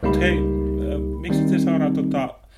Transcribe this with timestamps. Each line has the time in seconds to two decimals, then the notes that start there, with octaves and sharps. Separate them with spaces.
0.03 C#2 G3 A#3 D#4 G4 B5
1.29 D#3 G3 A#3 C4 D#4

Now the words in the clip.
Mutta hei, äh, miksi te saadaan tota,